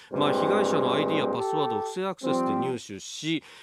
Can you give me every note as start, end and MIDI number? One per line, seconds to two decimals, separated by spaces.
0.11 1.36 43
0.11 1.36 46
0.11 1.36 56
0.11 1.36 60
0.11 1.36 72
1.37 1.93 67
1.37 1.93 69
2.23 2.70 53
2.23 2.70 55
2.23 2.70 60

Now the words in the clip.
まあ、被害者の ID やパスワードを不正アクセスで入手し、